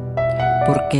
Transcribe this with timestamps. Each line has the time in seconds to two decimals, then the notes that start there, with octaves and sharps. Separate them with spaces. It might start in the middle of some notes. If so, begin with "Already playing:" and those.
Already playing: B2 G3
0.17 E5
0.40 F#5
0.61 D5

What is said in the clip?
porque